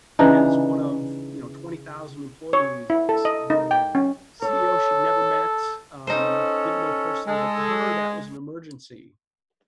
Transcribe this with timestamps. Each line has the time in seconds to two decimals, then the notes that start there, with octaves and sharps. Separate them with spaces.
0.19 C#3 E3 D4 D#4
2.53 C#5
2.90 E4
3.09 A4
3.25 D#5
3.50 D#4
3.71 G5
3.95 C#4
4.42 A4 C#5
6.07 C#4 D#4 A4 C5
7.28 G#3 A4